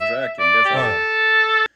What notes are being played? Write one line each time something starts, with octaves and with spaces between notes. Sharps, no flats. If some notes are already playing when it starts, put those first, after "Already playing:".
Already playing: E5
D5
G4
A4